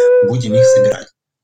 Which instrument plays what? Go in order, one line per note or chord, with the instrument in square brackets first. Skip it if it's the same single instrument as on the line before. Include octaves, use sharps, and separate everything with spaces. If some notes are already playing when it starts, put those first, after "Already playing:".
Already playing: [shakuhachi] B4
C5